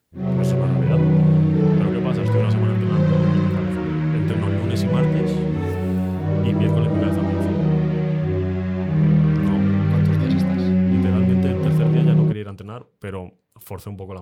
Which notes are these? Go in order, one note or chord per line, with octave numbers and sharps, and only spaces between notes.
E2 C3 F#3
F#2 D#3 F#3 B4
E2 D#3 F#3 A4
A2 F#3 B4
G2 D#3 F#3 C5
D#2 D#3 F#3
G2 E3 G3
D#2 D#3 F#3 B4
F#2 F#3 A4
G2 D#3 G3 F#4
E4
F#2 E3 G3 D#4
D#2 D#3 F#3
F#2 F#3
D#2 D#3 G3
G2 D#3 G3 C4
B3
F#2 F#3 C4
F#2 F#3 C4
E2 D#3 F#3 C4